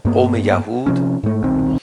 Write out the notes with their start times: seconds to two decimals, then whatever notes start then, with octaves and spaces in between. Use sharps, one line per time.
0.05 G2 A#3 B3
0.86 C3 F3 C#4
1.23 G#2 A3
1.43 D#1 B1 D#3 C4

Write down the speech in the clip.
قوم یهود